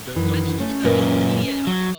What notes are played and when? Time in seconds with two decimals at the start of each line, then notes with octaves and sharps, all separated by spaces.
0.16 F#2 D#3 E3
0.60 A3 C#4
0.84 F#2 A#2 A#4 B4 D#5
1.67 F#3